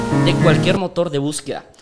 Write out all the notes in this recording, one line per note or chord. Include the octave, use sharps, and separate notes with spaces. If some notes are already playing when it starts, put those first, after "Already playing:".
Already playing: A#2 G#3 A#4
C#3 D#4
G#3
D#3
A#2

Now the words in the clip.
de cualquier motor de búsqueda.